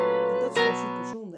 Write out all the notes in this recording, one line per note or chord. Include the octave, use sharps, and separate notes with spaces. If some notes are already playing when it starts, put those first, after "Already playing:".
Already playing: A#2 F#3 A3 C#4 F4 B4
B2 F#3 B3 A#4